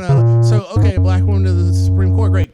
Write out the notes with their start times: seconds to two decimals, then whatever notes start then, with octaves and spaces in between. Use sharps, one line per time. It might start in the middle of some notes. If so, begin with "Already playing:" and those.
0.09 C#3
0.18 A#2
0.76 G#2
0.83 F#2
0.97 F#2